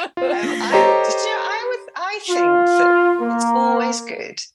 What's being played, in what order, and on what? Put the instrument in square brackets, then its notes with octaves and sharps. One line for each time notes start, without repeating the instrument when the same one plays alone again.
[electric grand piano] F4
G4 A4 C5 C#5 D#5 A#5
[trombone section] F4
A#3